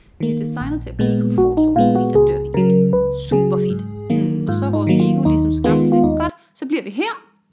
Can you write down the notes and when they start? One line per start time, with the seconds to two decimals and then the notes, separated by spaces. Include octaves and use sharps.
0.20 D#3 A#3
0.60 A#1
0.99 A#2 G#3 B3
1.38 A#1 F#4
1.57 D#4
1.76 A#2 G#3 B3 F4
1.95 F#4
2.15 C#2 G#4
2.54 C#3 F#3 A#4
2.93 C#2 B4
3.31 C#3 F#3 G#4
3.70 G#2
4.10 D#3 F#3 A#3
4.48 G#2 F4
4.73 D#4
4.87 D#3 F#3 A#3
5.00 F4
5.25 D#2 D#4
5.64 D#3 G#3 B3 F4
5.92 F4
6.04 D#2 D#4